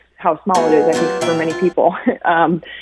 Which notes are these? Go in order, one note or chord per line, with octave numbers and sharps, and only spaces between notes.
A3 B3 D#4 F#4 G#4
F#3 B3 E4 F4 G4
A#2 E3 E5 G5 A#5
F4